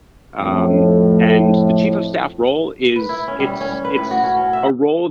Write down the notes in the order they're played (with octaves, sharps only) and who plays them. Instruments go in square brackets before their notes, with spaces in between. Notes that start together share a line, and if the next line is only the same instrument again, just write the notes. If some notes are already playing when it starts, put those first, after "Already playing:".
[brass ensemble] F2 A2
[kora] B4
E4
C#4
G3
C#4
B4
A2
F#4
C#4
C#4
E5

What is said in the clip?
Um, and the chief of staff role is it's it's a role